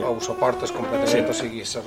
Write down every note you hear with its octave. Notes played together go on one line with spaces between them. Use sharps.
F#4
F4
F#4
F#4
F#4
F4
C4
C#4
D4
D#4
E4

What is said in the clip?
ho suportes completament, sí. o sigui,